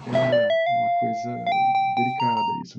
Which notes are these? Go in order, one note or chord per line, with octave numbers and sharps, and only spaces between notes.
E5
D5
E5
F5
F5
G5
G5
G5
A#5
A#5